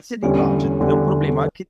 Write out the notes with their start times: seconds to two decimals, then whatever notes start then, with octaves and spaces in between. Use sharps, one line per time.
0.22 E2 D3 G3 C#4
0.80 E2 D3 G3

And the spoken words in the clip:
sia di budget, è un problema anche